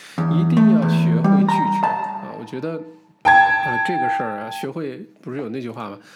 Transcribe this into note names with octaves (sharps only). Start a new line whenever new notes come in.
E2
A3
E2
G3
A#5
A5
G5 A5 G#6